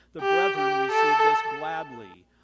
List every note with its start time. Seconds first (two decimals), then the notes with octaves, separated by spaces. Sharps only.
0.22 G4
0.57 G4
0.92 A4